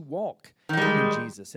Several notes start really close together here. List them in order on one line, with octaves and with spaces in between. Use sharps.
D#3 D#4 G3 G#3